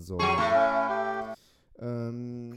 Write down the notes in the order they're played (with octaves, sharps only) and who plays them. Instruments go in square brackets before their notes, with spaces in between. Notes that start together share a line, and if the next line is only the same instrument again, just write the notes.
[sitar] F#3 G#4 [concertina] C#6
[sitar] A2 A3
[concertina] C#4
G4